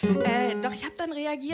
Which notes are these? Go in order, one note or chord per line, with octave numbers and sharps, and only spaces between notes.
G#3
G3
C#4
B4
G#3